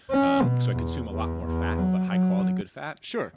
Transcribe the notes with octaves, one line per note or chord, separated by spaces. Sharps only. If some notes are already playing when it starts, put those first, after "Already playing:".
C#4
B2
E2
E2
E2
F#3
F#3